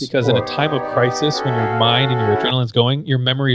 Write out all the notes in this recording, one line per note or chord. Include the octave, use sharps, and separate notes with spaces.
B4
B3 D#4 G4 C5
C#5
D5
C#5
B3 D#4 G4 D5
D#5
C#4 F#4 A4
E5
F5
F5
C#4 F#4 A4 F#5
F5
F#5
C#4 E4 A4 F#5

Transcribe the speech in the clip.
Because in a time of crisis, when your mind and your adrenaline's going, your memory